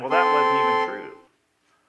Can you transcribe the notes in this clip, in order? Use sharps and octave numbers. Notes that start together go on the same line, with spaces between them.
C4 A4 C6